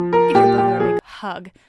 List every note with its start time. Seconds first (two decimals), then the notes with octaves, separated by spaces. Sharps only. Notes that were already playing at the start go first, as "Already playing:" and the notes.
Already playing: F3
0.13 A#4
0.35 A#2 G4
0.58 G4
0.80 F3 G#4